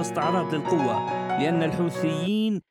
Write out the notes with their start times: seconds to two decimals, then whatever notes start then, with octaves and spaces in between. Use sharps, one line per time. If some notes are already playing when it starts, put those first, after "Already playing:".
Already playing: A#2 F#3 G#5
0.22 A#2 F#3 B5
0.65 B2 F#3 A#5
0.79 G#5
0.94 A#5
1.07 B2 F#3 G#5
1.29 F#5
1.51 B2 F#3
1.94 B2 F#3 C#5